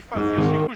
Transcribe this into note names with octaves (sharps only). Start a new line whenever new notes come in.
G#2
D#3